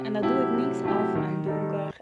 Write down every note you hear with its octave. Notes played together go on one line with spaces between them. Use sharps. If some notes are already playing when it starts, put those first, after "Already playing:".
Already playing: C3
F#3 A3 E4 G4
C3
F#3 A3 E4 G4
D#3
G3 D#4 A4